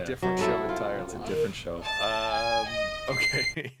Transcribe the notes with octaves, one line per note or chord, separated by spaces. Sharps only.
C3 F#3 B3 D#4
E4 A4 B4
F4 D5
A#2 D#3
A5
G#5
D#5
C7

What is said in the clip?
a different show Aw. entirely it's a different show. um okay